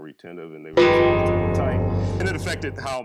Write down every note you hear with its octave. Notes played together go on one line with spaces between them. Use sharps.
G1 F2 D#3 G3 G#3 F4 B4